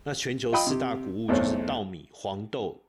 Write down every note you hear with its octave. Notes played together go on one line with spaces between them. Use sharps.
F4 D#5 G5 B5 D#6
C3 G4
B1 E2 A3 C4 C#5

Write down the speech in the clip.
那全球四大谷物就是稻米、黄豆。